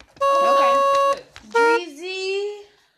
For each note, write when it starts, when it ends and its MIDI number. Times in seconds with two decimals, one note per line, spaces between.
0.21 1.12 73
1.55 1.76 70